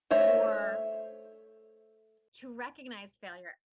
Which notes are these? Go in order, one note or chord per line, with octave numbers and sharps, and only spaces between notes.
A3 C5 C#5 E5